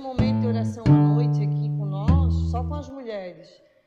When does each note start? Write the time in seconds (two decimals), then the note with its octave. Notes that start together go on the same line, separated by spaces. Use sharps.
0.18 A2
0.86 D3
2.08 E2